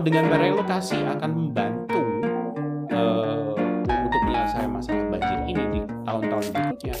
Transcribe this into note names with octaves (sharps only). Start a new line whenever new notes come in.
A#4
D3 G#3 D4 F4
A#4
F#2 B4
D3 G#3 D4 F4
A#2
F3 A#3
A#2 A#4
F3 A#3
D3
F#3 A#3 D4 F4
D3
F#3 A#3 D4 F4
B2 G#5
A#5
G#3
D#4
G#5
B2
G#3 D#4
A#2 F#5
G#3 D#4
A#2
G#3 D#4
D3 F5